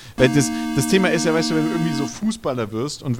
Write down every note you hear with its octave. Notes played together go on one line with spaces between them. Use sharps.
A#3 D#4